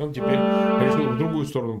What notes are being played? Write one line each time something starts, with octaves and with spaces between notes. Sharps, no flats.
G3 A3